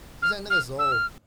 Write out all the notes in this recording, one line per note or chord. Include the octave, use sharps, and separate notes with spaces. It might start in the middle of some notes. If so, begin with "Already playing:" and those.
F6
F6
E6
F6